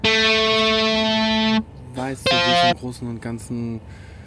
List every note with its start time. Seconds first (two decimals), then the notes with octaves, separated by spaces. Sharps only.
0.05 A3
2.27 C5 F5